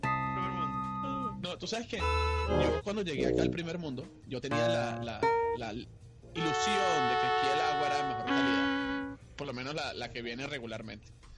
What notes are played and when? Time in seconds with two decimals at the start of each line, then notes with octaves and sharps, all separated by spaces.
0.03 C2 A5 D#6 B6 C7
1.98 D#2 A4 B4 E6
2.46 G#2 B2 G3 G#4 C5
3.17 B1
4.51 A#2
5.23 A#4
6.38 F#4 A4
8.27 C#4 B4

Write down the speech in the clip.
Primer mundo. No, tú sabes que yo cuando llegué acá al primer mundo, yo tenía la, la, la ilusión de que aquí el agua era de mejor calidad. Por lo menos la, la que viene regularmente.